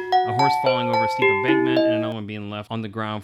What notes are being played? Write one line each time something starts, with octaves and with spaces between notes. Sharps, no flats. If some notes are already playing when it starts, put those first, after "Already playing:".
Already playing: F#4
F#5
A5
C5
A5
G4
E4
D#5